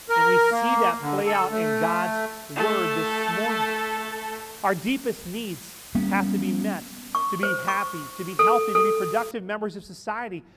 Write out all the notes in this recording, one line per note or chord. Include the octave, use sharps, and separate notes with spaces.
A#4
A#3
D3
A4
A3
A3 A4
G3 A#3 B3 C#4
C#6
C5
C#6
A4
A4